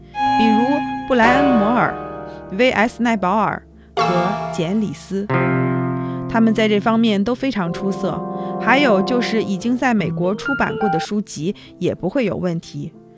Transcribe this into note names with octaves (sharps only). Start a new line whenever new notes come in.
C4 G#5
A#2 D#3 G3 G#3 F#4
A#2 E3 A#3 G4 A4 F5 C#6 E6
C3 F3
G#1 F3 G3 F#4 C5
E3
A#4
F6
A4
G5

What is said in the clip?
比如布莱恩·摩尔、V.S. 奈保尔和简·里斯，他们在这方面都非常出色。还有就是已经在美国出版过的书籍也不会有问题，